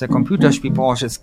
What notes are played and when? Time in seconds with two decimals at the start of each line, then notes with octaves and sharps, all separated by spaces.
0.09 D3 F3 A#3 C#4
0.38 D3 F3 A#3 C#4
0.67 C3 E3 G#3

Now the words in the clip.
der Computerspielbranche. Es